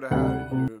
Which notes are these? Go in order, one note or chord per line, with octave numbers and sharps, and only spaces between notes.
D2 C3 G3 F#5
C3